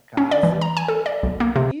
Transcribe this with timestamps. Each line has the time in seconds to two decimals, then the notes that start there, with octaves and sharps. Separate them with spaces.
0.17 C#4
0.31 D5
0.43 E3
0.61 A#5
0.77 G#5
0.88 A4
1.06 D5
1.23 B1
1.40 A#3
1.56 C3